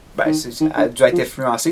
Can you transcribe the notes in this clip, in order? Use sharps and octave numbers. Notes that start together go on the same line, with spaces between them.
D#3
D#3
D3
F3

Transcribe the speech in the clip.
ben, elle a dû être influencée.